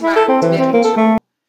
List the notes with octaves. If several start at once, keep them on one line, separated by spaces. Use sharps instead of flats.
E4
A4
C4
E3
C4
A#3
A4
A3